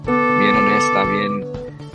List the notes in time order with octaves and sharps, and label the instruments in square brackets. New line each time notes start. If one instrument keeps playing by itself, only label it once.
[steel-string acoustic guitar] B3 [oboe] A4 [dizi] D6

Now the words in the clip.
bien honesta, bien,